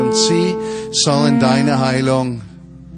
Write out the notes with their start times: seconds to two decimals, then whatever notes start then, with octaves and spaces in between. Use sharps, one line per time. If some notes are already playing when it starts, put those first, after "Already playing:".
Already playing: A3
1.10 A#3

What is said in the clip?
und sie sollen deine Heilung